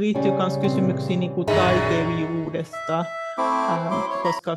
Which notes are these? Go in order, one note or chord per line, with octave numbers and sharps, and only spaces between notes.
C#3 G3 C#4
A#2 C#3 E3 C4
A#1 F#2 D3 D#3 F#3 D#4 G#4 E5
E5
E5
A3 C4 E4 D6
F#3 E4 C6 D6
C#5
A#5 B5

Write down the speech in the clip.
liittyy myös kysymyksiä niin kuin taiteilijuudesta, äm, koska